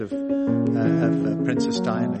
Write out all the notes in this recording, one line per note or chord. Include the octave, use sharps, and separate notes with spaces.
C#4
C#4
A#2
C#3
E3
C#3
E3
C#3
A#3
F#3
B2